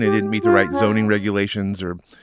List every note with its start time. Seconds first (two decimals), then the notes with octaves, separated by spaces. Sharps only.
0.03 G4
0.42 F4
0.71 C#4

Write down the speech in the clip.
They didn't meet the right zoning regulations or